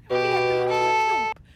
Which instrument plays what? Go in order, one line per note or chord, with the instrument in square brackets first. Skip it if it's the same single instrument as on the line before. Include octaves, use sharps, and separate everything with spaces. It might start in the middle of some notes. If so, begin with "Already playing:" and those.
[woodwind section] B2 [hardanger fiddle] G4
[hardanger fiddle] A4